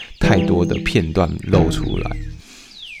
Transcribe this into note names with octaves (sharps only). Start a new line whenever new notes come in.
E3 G3
D1 D#3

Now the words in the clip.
太多的片段露出来。